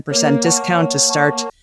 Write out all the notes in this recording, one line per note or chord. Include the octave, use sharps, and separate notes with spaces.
A#3 C#5
F#5 A5 C#6
A#3 C#5
F#5 A5 C#6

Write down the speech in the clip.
percent discount to start